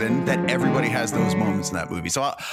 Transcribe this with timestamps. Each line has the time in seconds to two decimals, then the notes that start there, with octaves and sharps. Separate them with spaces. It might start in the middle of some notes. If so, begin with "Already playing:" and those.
Already playing: G#3
0.10 F3
0.27 F3
0.44 F3
0.61 D#3 G#3
0.68 D3
0.76 D#3
1.12 D3 F#3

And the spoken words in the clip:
and that everybody has those moments in that movie. So uh,